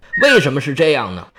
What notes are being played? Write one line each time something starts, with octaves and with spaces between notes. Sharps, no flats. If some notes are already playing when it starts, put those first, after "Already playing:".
A#6
G#6
F#6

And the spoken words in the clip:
为什么是这样呢？